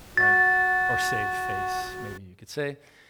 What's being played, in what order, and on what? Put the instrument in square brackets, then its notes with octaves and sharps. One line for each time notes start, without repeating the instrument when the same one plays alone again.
[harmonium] F#4 [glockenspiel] A6